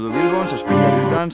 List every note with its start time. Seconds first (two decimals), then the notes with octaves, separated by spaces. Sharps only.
0.11 D4 F4 G#4 C5
0.66 G#2 C#3 G3 D4 F4 B5